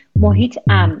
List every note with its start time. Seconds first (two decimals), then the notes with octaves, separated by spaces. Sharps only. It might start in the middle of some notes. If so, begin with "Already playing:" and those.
0.16 E2
0.23 F2
0.30 G2
0.67 G2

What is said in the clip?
محیط امن